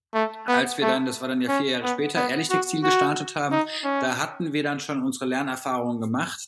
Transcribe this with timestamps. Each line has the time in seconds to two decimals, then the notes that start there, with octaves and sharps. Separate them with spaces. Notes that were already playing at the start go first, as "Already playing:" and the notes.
0.14 A3
0.48 B3
0.82 A3
1.49 C#4
1.83 B3
2.16 B3
2.50 F#4
2.84 F#4
3.52 D#4
3.85 C#4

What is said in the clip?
Als wir dann, das war dann ja vier Jahre später, Ehrlich Textil gestartet haben, da hatten wir dann schon unsere Lernerfahrungen gemacht.